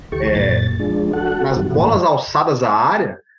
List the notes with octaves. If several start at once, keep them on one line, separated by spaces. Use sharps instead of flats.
D2 E3 G4 A4 C#6
F#2 A#2 A6
F3 G#3 D4
F#4 A4 F#5
G2 C3 D#3 E3 F#3 G3
A2 E3 A#3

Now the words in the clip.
é, nas bolas alçadas à área,